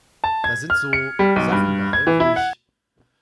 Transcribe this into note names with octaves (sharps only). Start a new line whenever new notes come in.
A5
G#6
F6
C#7
G3
B1
G2
G#6
E3
E4
F#5